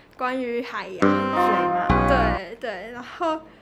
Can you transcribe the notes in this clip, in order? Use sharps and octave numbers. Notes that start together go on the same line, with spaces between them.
G2 C4
D#4 F4
B1 C#4 G4 B4